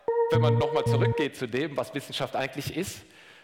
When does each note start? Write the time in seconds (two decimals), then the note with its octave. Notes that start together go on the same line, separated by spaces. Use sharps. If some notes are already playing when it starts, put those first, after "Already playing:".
0.08 A#4
0.34 A#2
0.86 A#2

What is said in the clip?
wenn man nochmal zurückgeht zu dem, was Wissenschaft eigentlich ist,